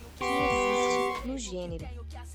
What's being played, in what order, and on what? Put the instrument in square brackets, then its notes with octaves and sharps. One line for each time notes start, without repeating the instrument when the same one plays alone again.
[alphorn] B3 [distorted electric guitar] G4 [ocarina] F#5 [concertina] C6 C#6